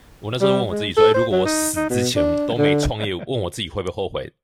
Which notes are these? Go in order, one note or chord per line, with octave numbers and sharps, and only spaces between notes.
G3
G#3
A4
C5
F#3
D#4
D#4
B2
D4
D3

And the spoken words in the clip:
我那时候问我自己说：，哎，如果我死之前都没创业， 问我自己会不会后悔？